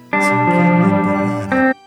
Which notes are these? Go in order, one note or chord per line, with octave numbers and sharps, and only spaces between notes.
G3 D4
F3
F3
G3
G3
C4